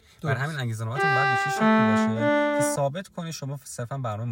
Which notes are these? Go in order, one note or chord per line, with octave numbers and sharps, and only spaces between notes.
G4
A3
D4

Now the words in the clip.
بر همین انگیزه نامتون باید به چه شکلی باشه که ثابت کنه شما صرفا برنامه